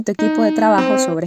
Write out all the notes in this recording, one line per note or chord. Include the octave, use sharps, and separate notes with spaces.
D#4
C4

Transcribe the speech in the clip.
tu equipo de trabajo sobre